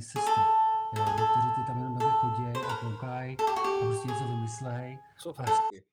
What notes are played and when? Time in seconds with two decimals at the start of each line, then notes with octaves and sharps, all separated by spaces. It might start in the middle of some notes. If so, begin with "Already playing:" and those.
0.16 G#4
0.27 A4
0.96 A4
1.07 G#4
1.18 A4
2.00 A4
2.55 C5
2.63 B4
2.69 A#4
3.39 A4
3.47 G4
3.56 F#4
3.64 G4
4.08 G#4
5.47 A4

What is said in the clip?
sestry. Jo, doktoři ty tam jenom také chodí a koukají a prostě něco vymyslej. Jsou frajerky.